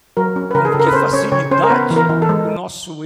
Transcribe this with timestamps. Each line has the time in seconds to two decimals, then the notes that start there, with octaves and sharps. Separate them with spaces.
0.17 F#3 A#4
0.36 C#4
0.51 B4
0.55 C#3 A#4
0.65 G#4
0.72 C#3 A4
0.80 A#4
0.87 B4
0.93 C#4 C5
1.13 C#4 C#5
1.32 C#3 C#5
1.51 C#4 C5
1.63 A#4
1.70 B3 B4
1.90 E3
1.96 A#4
2.09 E3
2.22 A4
2.29 G#3